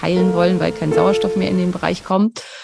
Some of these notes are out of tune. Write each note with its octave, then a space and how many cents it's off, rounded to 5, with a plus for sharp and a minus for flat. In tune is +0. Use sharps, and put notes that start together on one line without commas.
A3 +0 A#4 +10 F5 +25
F4 +0 A4 +0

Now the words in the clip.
heilen wollen, weil kein Sauerstoff mehr in den Bereich kommt